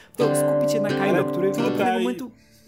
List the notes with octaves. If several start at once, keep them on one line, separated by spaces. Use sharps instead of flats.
D3 G3 C4 G4
D3 G3 C4 G4
B2 G3 D4